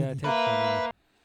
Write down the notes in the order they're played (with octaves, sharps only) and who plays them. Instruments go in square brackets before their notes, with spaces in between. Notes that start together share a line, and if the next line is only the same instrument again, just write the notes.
[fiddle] A#3 [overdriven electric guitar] B4 [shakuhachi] E5